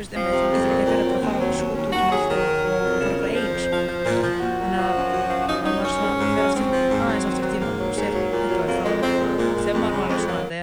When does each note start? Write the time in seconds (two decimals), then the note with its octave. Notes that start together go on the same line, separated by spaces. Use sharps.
0.16 F3 C4
0.33 C3
0.51 F2
0.68 A#2
0.87 A#2
1.04 F#3
1.22 D#2
1.39 F#3
1.58 D#2
1.75 D#2 C#4
1.92 D#2 F#4
2.10 F#3 G#4
2.28 D#3 A#4
2.47 F#3
2.64 F#3
2.81 F2
3.00 C#3
3.18 F2
3.35 F3 C5
3.52 F2
3.71 F3
3.88 F3
4.05 A#2
4.23 F3
4.41 A#2 F#4
4.59 A#2
4.77 F3
4.94 F#2
5.12 F#2
5.30 F3
5.47 F#2 D#4
5.65 F#3 D#4
5.83 F#2 C#4
6.00 G#2
6.18 G#2
6.37 F#3
6.55 G#2 C4
6.72 F3
6.89 G#2
7.07 F#3
7.25 D#3
7.42 F#3
7.60 G#2 A#3
7.78 F#3
7.97 G#2
8.14 F#3
8.31 A#2
8.50 F#3
8.67 F2 A#3
8.84 F2 G#3
9.02 F2 C4
9.20 A#2 G#3
9.39 A#2
9.56 A#2
9.73 F2
9.91 C#3
10.08 F2
10.27 F#3 A#3